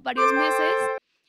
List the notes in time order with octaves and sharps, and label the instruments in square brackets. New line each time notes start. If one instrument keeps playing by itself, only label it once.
[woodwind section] A4 C5 [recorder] D6
[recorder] G5